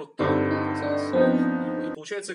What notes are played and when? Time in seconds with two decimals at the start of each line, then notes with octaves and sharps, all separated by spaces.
0.19 G2 D3 G3 C4 D#4
0.51 D#4
0.82 D4
1.13 F3 B3 C4 D#4